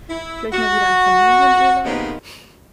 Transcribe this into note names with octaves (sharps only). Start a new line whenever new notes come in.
E4
F#4
C3 D#3 F3 G#3 A#3 B3